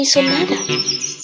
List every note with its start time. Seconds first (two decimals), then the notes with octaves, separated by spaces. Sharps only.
0.16 F#3
0.27 F#2 E3
0.38 F#2
0.48 G2
0.69 B2 D3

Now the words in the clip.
hizo nada.